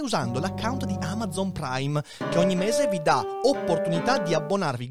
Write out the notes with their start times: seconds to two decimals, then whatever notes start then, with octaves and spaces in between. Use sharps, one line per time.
0.20 G1 F#3
2.21 D3 E3 G3 G#3 C#4 D4
2.56 A2 D4
3.12 G4
3.54 G3 G#3
3.94 G#3 C4 D4 A4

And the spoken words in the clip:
usando l'account di Amazon Prime, che ogni mese vi dà opportunità di abbonarvi